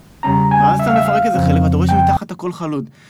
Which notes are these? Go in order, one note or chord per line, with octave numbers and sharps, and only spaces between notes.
E2 C#3 G3 C#4 A#5
G#5
E5
F5
E5
F5
F2 C#3 F3 C4
G5